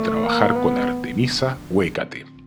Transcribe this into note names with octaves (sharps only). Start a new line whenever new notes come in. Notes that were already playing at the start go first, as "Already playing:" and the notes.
Already playing: A3
A#3
B3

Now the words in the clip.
trabajar con Artemisa o Hécate.